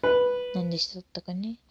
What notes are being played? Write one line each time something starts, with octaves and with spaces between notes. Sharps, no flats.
B4